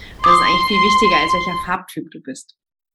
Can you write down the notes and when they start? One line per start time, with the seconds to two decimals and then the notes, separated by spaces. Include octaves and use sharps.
0.24 C6 D6 D#6